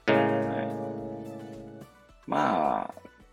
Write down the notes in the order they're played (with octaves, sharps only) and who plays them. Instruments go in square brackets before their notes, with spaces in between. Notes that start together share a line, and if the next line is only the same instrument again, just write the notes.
[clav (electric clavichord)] A2 C#3 G#3 A#3